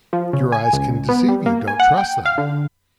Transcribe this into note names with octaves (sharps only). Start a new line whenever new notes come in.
F3
C#3
G#5
C#2
B3
G3
A#3
G#5
F#5
G5
F5
D3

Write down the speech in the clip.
"Your eyes can deceive you. Don't trust them."